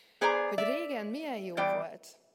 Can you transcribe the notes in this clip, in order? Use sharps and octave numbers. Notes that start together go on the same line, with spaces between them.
B3 G#4 C5 D5 G#5 A#5
D5 E5
E2 G3 D5 G5